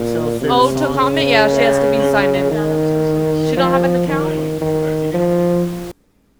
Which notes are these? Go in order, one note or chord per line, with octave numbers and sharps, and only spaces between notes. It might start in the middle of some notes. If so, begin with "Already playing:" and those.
Already playing: A#2
C3
C#3
D#3
F3
D#3
D#3
F3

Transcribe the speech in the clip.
what's y'all's favorite Oh, to comment? then? Yeah, she has to be signed in. yeah, that's what I was like. She don't have an account?